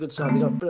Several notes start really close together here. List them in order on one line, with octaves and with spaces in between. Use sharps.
D#3 D3 B3 A3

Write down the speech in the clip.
good sign. They got a bit